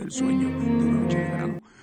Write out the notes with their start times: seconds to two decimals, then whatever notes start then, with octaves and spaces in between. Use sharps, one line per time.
0.16 F2 C3 D#3 C4
0.60 A#3
1.03 F3